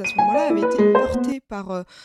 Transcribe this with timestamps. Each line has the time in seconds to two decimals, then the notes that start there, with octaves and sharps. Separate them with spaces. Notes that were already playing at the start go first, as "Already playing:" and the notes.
0.04 D#7
0.18 G#5
0.34 D5
0.50 E4
0.62 B4
0.78 G#3
0.95 C5
1.13 B3